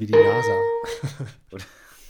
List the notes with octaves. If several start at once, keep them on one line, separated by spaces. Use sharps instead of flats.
A#4